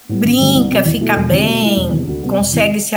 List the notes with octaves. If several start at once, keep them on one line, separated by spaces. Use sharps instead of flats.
A2 G3 B3
A1
G2 D3 F#3 A3
C2
B2 F#3 C4
E2
B2 A3 E4 A4
E1
E2 D3 G3 C4
B2
A3 E4
E1
E2 C3
D2
C3 G3 B3
E1
E2 C3 E3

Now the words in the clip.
brinca, fica bem, consegue se